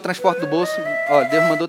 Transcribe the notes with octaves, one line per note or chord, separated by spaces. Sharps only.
B4
C#5
D#5
E5
F5
E5
F5
E5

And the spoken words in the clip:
transporte do bolso, olha, Deus mandou